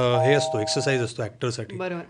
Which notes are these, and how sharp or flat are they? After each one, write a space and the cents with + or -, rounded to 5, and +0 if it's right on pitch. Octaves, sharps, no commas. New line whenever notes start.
D#5 +40 G5 -5 A#5 +0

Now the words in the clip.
हे असतो एक्सरसाइज असतो ऍक्टरसाठी बरोबर.